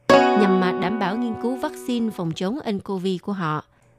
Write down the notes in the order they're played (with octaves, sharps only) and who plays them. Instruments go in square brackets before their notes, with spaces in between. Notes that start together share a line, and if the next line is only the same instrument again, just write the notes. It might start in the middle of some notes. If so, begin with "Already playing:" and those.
[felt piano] B3 D#5 F#5 [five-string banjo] C#4 C#5 [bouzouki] F#4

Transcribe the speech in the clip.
nhằm mà đảm bảo nghiên cứu vaccine phòng chống nCoV của họ.